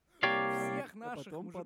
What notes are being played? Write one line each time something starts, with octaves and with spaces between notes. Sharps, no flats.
C2 A#3 G4 C#5 D5 F5